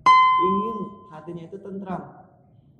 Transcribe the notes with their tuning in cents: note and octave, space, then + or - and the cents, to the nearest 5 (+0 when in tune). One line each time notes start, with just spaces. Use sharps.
C6 -30